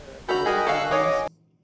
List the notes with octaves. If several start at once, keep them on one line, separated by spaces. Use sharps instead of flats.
F#4 A4 A#5 B5 G6
G3 F#4 G#4 A#4 D#5 G#5
A4 F5 C#6 E6 F#6
D#4 F#4 C#5 D#5 G#5 D6